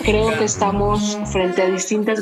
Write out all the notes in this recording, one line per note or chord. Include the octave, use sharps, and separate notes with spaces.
G#1
A2
F#2
E1
G#3
C#2
F4